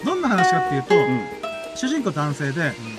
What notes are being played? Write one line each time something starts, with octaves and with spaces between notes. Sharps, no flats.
D6
F#4
G#4
E5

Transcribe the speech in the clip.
どんな話かっていうと、うん。主人公男性で、